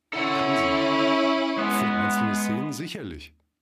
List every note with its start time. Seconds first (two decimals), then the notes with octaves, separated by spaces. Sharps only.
0.13 C#4 E4 A4 F#5
1.58 G#3 B3